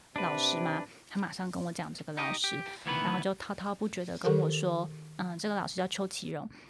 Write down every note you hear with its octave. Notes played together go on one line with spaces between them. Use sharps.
C3 D4 B4
D#4 G4 D#5
G4
D2 D#3 E3 B3 F#4 B4
D#3 G4 A4 A#4